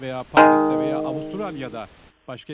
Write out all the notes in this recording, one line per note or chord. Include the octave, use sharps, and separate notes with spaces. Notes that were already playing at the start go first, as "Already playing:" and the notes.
D#3 G#3